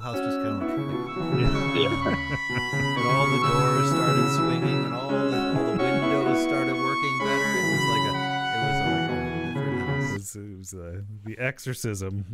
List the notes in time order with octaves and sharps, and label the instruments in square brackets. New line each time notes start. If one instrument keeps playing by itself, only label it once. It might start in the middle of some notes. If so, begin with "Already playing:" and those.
Already playing: [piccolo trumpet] E6
[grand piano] C#4 F#4
[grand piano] B3 E4 [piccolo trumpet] C#6
[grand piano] C#3
B2
[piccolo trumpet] E6
[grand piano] F#3
B2 E3
C#3 F#3
C#3
[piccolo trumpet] C#6
B5
[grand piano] B2
C#3
[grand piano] B2 [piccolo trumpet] C#6
[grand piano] C#3
C#3
B2
[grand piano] C#3 [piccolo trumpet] E6
[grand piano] C#3
C#3
B2 E3
C#3
B2
C#3
[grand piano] B2 E3 [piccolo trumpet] E6
[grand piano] C#3 F#3
[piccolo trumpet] E6
[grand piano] G#3 C#4
C#4 F#4
E4 G#4
[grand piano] C#4 F#4 [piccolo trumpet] C#6
[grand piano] B3 E4
F#4
[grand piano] B3 E4 [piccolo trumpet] C#6
[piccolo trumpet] C#6
[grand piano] G#3 C#4 [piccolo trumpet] B5
[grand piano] G#3
F#3
E3
C#3 F#3
[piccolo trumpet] F#5
[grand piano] C#3
B2 E3
[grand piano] B2 E3 [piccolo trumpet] G#5
[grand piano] C#3 [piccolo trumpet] B5
[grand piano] B2
C#3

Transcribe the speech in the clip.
house just kind of went like, ah. and all the doors started swinging, and all the all the windows started working better. It was like a it was like a whole different house. It's, it was uh, the exorcism.